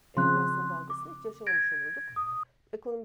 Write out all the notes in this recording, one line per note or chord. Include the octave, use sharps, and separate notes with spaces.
C#3 F3 C4 C6 F#6
D6
G#6 A#6 D7
D#6